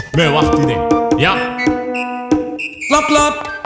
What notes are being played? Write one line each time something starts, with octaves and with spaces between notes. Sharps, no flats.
A#3
B3
B3